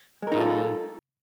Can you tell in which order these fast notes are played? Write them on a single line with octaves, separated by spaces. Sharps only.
G#3 A#4 D#4 F4 A4